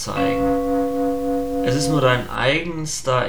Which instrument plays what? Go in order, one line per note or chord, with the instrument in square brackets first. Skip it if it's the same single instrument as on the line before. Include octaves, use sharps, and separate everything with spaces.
[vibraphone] C#4 B4 F5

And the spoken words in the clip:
zeigen. Es ist nur dein eigenster